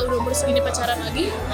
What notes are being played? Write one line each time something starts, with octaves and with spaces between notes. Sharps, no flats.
C6
A#5
D5
C#5